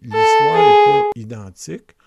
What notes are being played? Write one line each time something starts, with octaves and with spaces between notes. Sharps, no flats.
A4
G#4